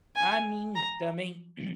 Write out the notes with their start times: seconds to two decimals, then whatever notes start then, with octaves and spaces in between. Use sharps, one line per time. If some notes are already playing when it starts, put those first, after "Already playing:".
0.16 G#5
0.76 A#5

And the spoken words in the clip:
A NIM também